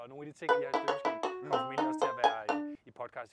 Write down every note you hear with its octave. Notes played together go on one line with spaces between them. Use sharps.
B4
E4
C#5
E4
F#4
C4
D#4
C5
G#5
D4